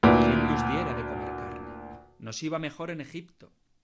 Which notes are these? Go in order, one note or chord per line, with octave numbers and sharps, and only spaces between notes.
D2 A#2 E4 B4